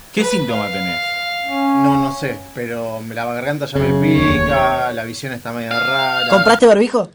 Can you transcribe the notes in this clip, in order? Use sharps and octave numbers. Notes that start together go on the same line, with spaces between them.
B4
F5
C#4
F#2 C#3
F1 D#2 C#5
F5